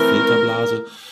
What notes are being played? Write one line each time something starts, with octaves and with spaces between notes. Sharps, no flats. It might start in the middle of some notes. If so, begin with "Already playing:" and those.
Already playing: E3 A3 C4 A#4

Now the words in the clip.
Filterblase,